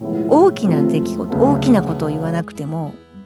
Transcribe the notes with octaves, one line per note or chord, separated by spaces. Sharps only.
A2 F3 G#3 B3 E4
C3 F3 A3 C4
D2 C#3 F#3 B3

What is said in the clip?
大きな出来事大きなことを言わなくても